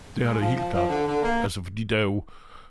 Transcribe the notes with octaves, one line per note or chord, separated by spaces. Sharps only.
G#3
F3
F3
F3
D3
D3
A#3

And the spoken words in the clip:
det har det helt klart. Altså, fordi der er jo...